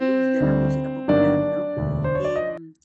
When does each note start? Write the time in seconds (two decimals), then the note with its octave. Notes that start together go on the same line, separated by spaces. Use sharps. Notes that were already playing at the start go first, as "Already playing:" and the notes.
Already playing: C4 C5
0.40 D2 D3 G3
1.08 G1 G2 D#3 F#3 A#3 D4 D5
1.77 E1 D2 D3
2.04 C5
2.15 C#5
2.24 D5
2.36 D#5